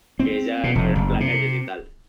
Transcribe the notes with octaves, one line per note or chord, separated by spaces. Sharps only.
C4
B2
F1
F#1
C3